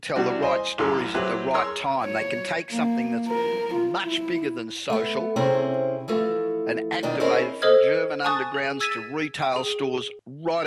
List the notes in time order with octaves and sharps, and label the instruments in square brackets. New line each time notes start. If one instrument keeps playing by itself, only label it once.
[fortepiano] C3 E3 G3 D4 F#4
C5 D#5 G#5
A1 F#2 E3 G4 C6 E6
F#3 C4 E4 G4 B4
G#4 A#4 C#5 A#5 C6 E6
[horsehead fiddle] C#5
A#3
A#4
F4
E4
[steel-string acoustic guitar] A3 B3
C3 C4 C#4 E4 G#4
E3 F3 A3
B2 D#3 D4 D#4
C4 C#4 D#4 E4 G#4 A#4
[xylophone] A4 C5 D#5 D#6 F6 G#6
G#5 A5 C#6 D#6 F#6 A6
G#4
E6 G#6 A6 B6 D#7 E7
G5
G#4